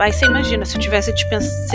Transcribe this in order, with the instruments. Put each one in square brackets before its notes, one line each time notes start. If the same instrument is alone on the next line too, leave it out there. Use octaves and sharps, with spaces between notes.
[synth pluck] F#6